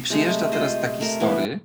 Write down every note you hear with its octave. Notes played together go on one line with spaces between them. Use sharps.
C3 G#3 A3
F4 C5 D#5
A3 A#4
E3 B3